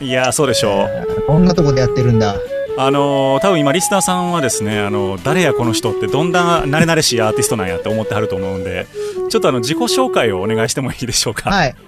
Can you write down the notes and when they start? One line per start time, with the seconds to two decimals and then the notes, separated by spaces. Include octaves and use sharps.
0.09 E5
0.46 C#5
0.73 C#5
1.01 A4
1.56 G#4
2.12 A4
2.31 B4
2.49 C#5
2.68 A4
2.81 G#4
2.96 A4
3.09 E5
3.78 G#5
4.33 E5
4.52 A4
4.71 G#4
4.89 F#4
5.25 F#4
5.44 G#4
5.63 E4
5.82 F#4
7.10 F#4
7.29 G#4
7.48 A4
7.58 A4
7.65 B4
7.84 C#5
8.03 B4
8.95 G#4
9.14 F#4
9.32 F#4
9.50 F#4
9.69 E4
9.87 F#4
10.06 F#4
10.24 F#4
10.43 A4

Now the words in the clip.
いやそうでしょうこんなとこでやってるんだ。あのー多分今リスナーさんはですねあの誰やこの人ってどんな慣れ慣れしいアーティストなんやって思ってはると思うんでちょっとあの自己紹介をお願いしてもいいでしょうかはい。